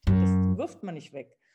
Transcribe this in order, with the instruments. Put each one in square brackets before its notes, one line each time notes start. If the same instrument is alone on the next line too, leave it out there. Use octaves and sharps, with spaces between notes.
[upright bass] F#2